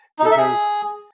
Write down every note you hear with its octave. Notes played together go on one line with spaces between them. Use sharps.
D#4
A4
E5
G#4